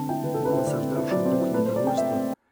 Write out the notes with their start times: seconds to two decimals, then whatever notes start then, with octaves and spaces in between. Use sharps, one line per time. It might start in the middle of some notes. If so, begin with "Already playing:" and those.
Already playing: D3 C4 A5
0.09 E4 G5
0.23 D3 B4
0.34 A4
0.39 D3
0.45 B4
0.52 E4 C5
0.67 D3 D5
0.82 C4
0.96 E4
1.11 F#3 D5
1.25 C4 D5
1.32 C5
1.40 E4
1.54 A3 B4
1.66 C5
1.68 A3
1.76 D5
1.84 C4 G5
1.98 A3 E5
2.13 C4